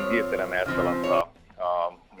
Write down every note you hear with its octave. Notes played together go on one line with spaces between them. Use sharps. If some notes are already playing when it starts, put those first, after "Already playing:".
Already playing: F3 C4 C#5
C#3 F3 C4
C#5